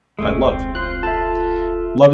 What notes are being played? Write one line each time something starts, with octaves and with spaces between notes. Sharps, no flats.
E1 C#2 G#3 A3 C#4
C4
F4 C5 C6 F#6
F4 A4 E5 A5